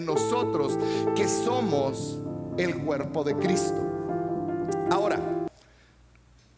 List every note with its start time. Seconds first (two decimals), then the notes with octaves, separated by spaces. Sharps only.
0.09 G4
0.15 A2 A4
0.42 A2 A4
0.68 E3 G4
0.82 A4
0.94 A2 G4
1.07 A4
1.21 A2 G4
1.47 A2
1.72 F2 A4
1.99 D3
2.25 F2
2.52 F2
2.78 D3
3.04 D3
3.30 G2 A4
3.38 G4
3.45 F4
3.53 E3 G4
3.82 E3
4.09 E3 F4
4.29 F4
4.35 G2
4.48 F4
4.61 E3
4.68 G4
4.87 E3 F4
4.96 G4
5.04 F4
5.13 E3
5.22 F4
5.26 E4